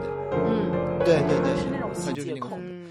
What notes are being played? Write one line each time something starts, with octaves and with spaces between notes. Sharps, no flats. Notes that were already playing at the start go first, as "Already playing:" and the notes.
Already playing: F#1 G#4 A#4
F#2 D3 F3 A3 A#4 C5
F#1 C5 D5
B4 C#5
F#2 D3 F3 A3
A#4 C5
C2
F3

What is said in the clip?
对嗯，嗯对对对，他是那种细节控